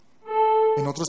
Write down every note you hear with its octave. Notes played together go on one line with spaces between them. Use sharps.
A4